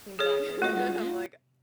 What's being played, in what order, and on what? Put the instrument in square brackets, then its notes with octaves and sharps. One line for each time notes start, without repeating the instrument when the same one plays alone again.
[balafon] G#4 A4 C#5
[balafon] A3 F#4 D#5 [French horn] F4